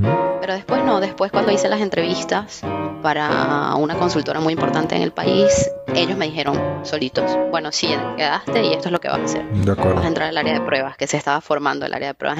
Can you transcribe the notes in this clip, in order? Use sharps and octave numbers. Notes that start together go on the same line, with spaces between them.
E3 G#3 C#4 F4 A#4
D#3 F#3 A3 C4 D#4
C#3 F3 A#3 C#4 F#4
E3 G#3 C4
G2 D#3 G3
D2 C3 E3 G#3 C4
E2 B2 G3
D#2 D3 G3 C4 F4
C#2 C#3 F#3
C3 F3 A3
F#2 D3 F3
F#3 B3 D#4
A2 F3 G#3 B3
C#3 E3 G#3
D#2 D#3 G#3
A2 F3 A3 C#4 F#4
G#2 F3 A#3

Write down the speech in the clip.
Pero después no, después cuando hice las entrevistas para una consultora muy importante en el país, ellos me dijeron solitos, bueno, sí, quedaste y esto es lo que vas a hacer. De acuerdo. Vas a entrar al área de pruebas, que se estaba formando el área de pruebas